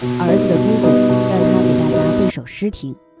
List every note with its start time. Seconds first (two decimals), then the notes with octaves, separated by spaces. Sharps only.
0.01 B2
0.28 G3 B3 D#4
0.55 B2
0.82 G3 B3 D#4
1.09 B2
1.37 G3 B3 D#4
1.64 B2
1.91 G3 B3 D#4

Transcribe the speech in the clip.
儿子的姑姑让他给大家背首诗听，